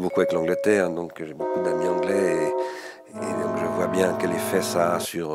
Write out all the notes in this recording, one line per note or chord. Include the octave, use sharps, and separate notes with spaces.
C#5
D#4 F#4 C5 E5
G#2 B2 G#3 A3